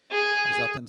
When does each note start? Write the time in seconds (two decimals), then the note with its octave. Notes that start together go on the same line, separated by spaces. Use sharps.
0.11 G#4